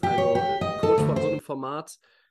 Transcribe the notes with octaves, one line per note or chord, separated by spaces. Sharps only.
G4
C#5
G4
D#5
A4
D2
C5